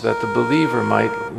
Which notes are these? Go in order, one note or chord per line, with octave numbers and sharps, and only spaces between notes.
A#4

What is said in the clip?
that the believer might